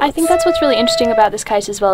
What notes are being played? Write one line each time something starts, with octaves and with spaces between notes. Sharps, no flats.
E5